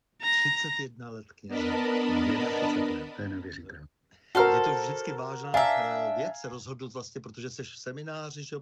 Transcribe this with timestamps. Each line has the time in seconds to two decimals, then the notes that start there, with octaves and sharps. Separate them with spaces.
0.21 A#5 A#6
1.48 B3 D4 A#4 D#5 A5 B5
4.35 F#4 A4 A#4 C5 F6
5.54 D4 E5 F5 G#5 A#5